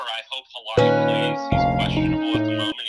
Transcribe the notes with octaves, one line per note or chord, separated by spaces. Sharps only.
A#2 D#3 A#3 C#4 B4
F1 D2 F5
D#4
A2